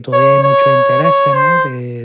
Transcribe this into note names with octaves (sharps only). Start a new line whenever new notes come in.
C#5
C#5
C#5
C5